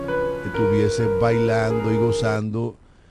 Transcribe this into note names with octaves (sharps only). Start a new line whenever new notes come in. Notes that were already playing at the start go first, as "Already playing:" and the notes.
Already playing: C#3 F3 C#4 C#5
B4
A#4
A#4
A#4
A#4
G#4
A#4
A#4